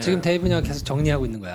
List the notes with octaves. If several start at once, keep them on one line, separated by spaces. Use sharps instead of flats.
F1 A#2
D1 C#3
B2
F#1